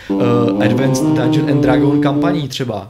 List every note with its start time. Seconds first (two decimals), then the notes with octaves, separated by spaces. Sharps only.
0.09 G2
0.32 G2
0.55 G#2
0.70 B2
0.77 C3
1.00 D#3
1.23 D#3
1.46 D3
2.15 D3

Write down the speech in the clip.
uh, Advanced Dungeon and Dragon kampaní třeba.